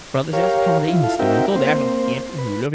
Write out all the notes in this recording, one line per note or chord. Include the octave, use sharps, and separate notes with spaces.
G4 A#4 C#5 F5
E4 F4
E4 A4 F5
C4 D#4 F#4 A#4 E5 G5
A#3 C4 C5
B4